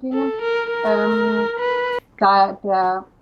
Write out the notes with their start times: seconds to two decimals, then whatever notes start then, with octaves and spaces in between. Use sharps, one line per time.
0.13 A4
0.41 A#4
0.71 A#4
1.59 B4